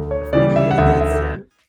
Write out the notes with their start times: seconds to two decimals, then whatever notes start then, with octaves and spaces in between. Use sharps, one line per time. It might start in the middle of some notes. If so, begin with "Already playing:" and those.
Already playing: D2
0.11 C#5
0.33 C#3 E3 G3 D5
0.56 E5
0.71 F#5
0.78 D2 E5
1.01 E5